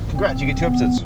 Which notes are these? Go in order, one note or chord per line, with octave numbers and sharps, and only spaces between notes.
C4
B3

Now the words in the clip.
Congrats, you get two episodes this